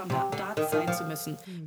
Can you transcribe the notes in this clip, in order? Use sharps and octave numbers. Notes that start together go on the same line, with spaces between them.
C3
D3
D#3
D#3
F3